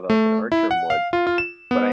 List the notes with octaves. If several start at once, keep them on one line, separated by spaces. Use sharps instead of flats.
A3
E4
F#5
F5
F4
F4
E7
B3